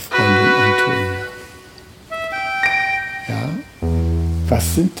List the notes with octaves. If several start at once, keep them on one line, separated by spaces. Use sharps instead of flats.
F#4 B4
E5
G5
A#6 D7
E2